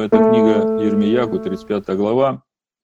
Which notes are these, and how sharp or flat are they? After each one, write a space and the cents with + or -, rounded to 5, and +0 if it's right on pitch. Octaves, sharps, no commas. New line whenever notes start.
A3 +5